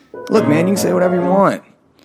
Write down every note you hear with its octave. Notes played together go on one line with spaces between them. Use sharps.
B4
A#2 G#3 D#4 G#4 C#5
C#5
G#2 B4 D#5
C#5 F5
F3 G#3 C#4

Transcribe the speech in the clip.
look, man, you can say whatever you want,